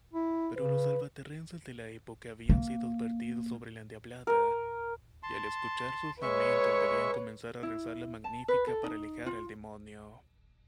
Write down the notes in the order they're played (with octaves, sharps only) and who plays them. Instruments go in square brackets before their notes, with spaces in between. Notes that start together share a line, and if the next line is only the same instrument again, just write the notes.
[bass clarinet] E4
[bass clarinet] C#3 [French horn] B4
[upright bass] A#3
[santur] A#4
[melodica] A5 C6
[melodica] G#3 E5 C#6 [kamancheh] B4 C#5
[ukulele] E4
A5
B4
A4
D#4
F4